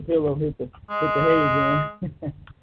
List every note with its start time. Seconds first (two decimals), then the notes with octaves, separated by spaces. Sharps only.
0.90 G#3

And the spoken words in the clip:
pillow, hit the hit the hay again.